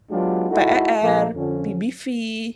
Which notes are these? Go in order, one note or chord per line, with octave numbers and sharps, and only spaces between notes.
F#3 G#3 B3 D4 F4 G4
G#3 D#4 E4 F#4 A4
A#1 A#3 A4
F2 D3 C#4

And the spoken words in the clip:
PER, PBV,